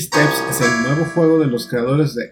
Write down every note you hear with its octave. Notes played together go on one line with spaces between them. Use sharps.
C2 F3 C#4 C5 A#5
E4 C#5 D5 F5